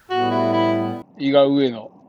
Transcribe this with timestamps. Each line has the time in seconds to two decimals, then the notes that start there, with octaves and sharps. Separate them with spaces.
0.10 A2 G3 B3 F#4
0.31 E4
0.53 E4